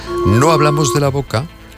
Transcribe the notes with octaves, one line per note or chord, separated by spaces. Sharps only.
F4 C#6
C6
F4
C#6
F4 C#6